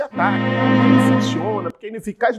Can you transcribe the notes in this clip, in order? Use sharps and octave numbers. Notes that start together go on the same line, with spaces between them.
A#2 G#3 C4 D#4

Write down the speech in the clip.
ataca, ah, porque não funciona, porque é ineficaz.